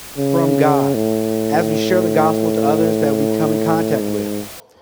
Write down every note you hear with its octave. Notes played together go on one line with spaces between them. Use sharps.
C#3
A2
G#2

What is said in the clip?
from God as we share the gospel to others that we come in contact with.